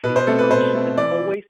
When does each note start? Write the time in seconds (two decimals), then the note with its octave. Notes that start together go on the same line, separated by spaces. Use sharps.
0.04 B2 B4
0.16 C5
0.27 A3 C4 A4
0.39 B4
0.50 B2 C5
0.74 A3 C4
0.98 E3 D5